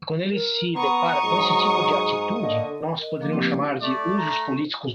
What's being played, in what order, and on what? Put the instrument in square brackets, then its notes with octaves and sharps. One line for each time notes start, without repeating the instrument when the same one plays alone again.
[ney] A#4
[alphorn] B3 [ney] A#5 [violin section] C#6 D#6
[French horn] G#2 [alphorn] F#3
[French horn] D3 [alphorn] A#3 [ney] D#5
[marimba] A#4 D#5
D3 F3 A#3 D6
A3 C4 D4 E4 G4
B4 D5
[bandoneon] A3 [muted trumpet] D5
[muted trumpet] A#5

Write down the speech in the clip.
Quando ele se depara com esse tipo de atitude, nós poderíamos chamar de usos políticos